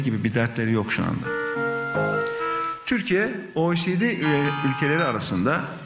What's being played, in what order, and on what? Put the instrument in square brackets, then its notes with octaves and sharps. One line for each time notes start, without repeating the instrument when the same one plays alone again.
[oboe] D4 [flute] A#4
[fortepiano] C#3 A#3 [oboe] F5
[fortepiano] G#1 G#4 C5
[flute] A#4 [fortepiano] E6
[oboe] E4
[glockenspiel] C7 C#7 F7
G#5 A#5 B5 D6 F6 G7
G#5 D#6 F6 G6 D#7 F#7
D#7
G6 B6 C#7 G7
E6